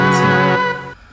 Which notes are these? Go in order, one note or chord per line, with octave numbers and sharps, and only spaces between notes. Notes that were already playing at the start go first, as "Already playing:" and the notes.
Already playing: C#3 F#3 B4